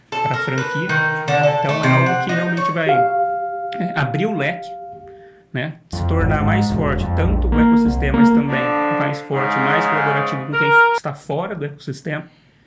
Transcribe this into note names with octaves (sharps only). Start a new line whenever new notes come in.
A4
A#4
B4
D#3
D3
A4
A3
C3
F#5
D#4
C#5
G4 F5
F2
G#1
G#2
E1
F2
A#1
A#3
C2
A#3
D3 F3 D4
G#2 C#3
A#4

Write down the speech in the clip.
para a franquia. Então, é algo que realmente vai é, abrir o leque, né? se tornar mais forte, tanto o ecossistema, mas também mais forte, mais colaborativo com quem está fora do ecossistema